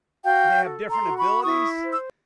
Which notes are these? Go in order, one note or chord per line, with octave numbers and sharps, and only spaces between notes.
F#4 F5 G5
A4
A#5 C6
F#4
B5 C#6
E4 C#6 D#6
C5
E6